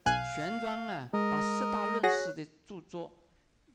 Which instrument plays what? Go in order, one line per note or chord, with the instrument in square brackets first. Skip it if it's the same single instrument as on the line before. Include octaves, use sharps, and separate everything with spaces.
[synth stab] B1 G#5 F#6 [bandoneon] F5
[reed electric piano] G#3 [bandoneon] A#4 D#5
[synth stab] F#4 G#4 A#6 [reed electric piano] C#5 F#6